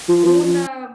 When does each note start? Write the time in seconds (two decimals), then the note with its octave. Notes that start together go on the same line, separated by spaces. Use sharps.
0.09 F3
0.26 F3